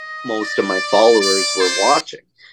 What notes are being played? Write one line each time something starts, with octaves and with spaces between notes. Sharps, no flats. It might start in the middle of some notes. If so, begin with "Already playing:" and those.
Already playing: D#5
D5
D5
C5